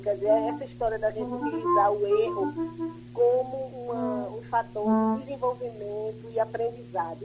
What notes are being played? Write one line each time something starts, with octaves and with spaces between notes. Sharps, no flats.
D4
B3
B3
D4
E4
F4
G#4
F4
D4
E4
E4
B3
A3